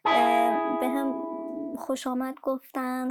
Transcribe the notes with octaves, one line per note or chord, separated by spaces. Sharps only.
E4 G#4